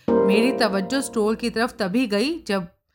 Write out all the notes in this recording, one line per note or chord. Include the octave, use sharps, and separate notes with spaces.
G3 A#3 C#4 E4 A#4 C5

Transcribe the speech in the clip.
मेरी तवज्जो स्टोर की तरफ़ तभी गई जब